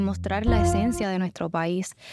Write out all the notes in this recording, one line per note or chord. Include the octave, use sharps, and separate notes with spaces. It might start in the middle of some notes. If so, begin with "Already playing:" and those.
Already playing: F2
F2 F4